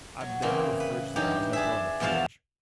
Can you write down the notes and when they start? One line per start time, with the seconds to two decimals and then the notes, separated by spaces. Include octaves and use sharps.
0.21 F#3
0.42 C#3 E3 A#3 C4
0.80 B4
1.16 G2 E3 D#4 G4
1.53 D4 G#4 E5
2.00 E2 B2 F3 E4 F5 A5